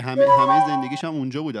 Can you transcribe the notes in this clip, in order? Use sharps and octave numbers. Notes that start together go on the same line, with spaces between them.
C#5
B5
C#6
G5